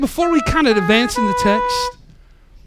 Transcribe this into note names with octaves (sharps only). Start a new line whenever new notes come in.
E5
G#4
B4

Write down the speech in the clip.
before we kind of advance in the text,